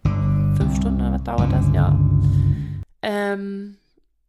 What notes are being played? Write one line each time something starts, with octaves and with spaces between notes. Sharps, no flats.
G1 D3
C2
G1 C#2 D3